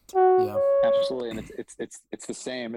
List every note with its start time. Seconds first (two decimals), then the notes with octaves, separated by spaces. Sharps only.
0.15 F#4
0.55 C#5